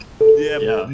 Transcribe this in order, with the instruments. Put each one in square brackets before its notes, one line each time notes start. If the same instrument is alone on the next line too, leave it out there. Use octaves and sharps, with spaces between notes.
[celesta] A4